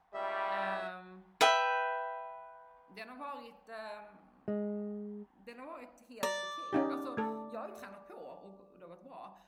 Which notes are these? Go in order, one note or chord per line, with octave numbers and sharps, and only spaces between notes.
C#2 G3 E5
B4 E5 G5
G#3
D5 A#5
C#4 D#4 G4
A3 A4